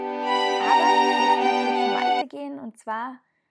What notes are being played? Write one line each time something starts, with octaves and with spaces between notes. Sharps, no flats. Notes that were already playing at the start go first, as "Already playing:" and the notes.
Already playing: B3 D4 G4
B5
A#5
G5
F#5